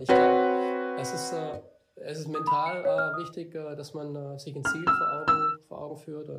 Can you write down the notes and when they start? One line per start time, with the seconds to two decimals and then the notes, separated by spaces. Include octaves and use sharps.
0.09 C4 F#4 B4 C#5
2.35 D#6
2.47 B5
2.66 C#7
2.85 C#5
2.98 F6
3.14 D#6
4.65 F6
4.87 E6
5.28 E6